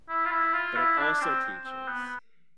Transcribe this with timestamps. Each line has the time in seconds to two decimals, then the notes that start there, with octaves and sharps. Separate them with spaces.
0.09 E4
0.25 F4
0.31 E4
0.53 F4
0.76 E4
0.99 D4
1.22 C4
1.66 C4
1.88 B3